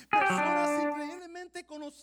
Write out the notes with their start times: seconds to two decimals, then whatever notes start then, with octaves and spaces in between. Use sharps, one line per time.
0.13 G#4
0.21 G4
0.30 F#3
0.38 D4